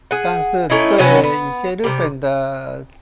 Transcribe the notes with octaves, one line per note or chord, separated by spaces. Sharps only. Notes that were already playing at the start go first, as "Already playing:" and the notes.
G#4 F#5
A3 C#4 D#4 E4
C3 F#3 B3 C#4
B3
C3 G3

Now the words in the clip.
但是对一些日本的